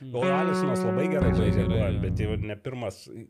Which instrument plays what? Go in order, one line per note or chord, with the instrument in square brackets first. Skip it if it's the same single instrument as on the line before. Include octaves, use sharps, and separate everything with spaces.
[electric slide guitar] F#3
[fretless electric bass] A1 F2